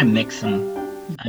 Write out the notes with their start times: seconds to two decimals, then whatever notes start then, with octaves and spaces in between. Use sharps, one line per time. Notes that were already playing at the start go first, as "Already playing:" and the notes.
Already playing: C3
0.13 D4
0.44 G3 F5
0.76 D4 G5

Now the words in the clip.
of mix them. I